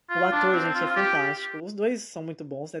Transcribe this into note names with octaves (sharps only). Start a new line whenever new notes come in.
F4
D4
C4
F4
F4
G4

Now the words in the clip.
O ator, gente, é fantástico. Os dois são muito bons, né?